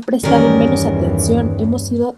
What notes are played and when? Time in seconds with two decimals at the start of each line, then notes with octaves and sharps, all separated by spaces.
0.23 E2 G2 D#3 E3 G3 C#4 A#4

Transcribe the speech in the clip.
prestado menos atención, hemos sido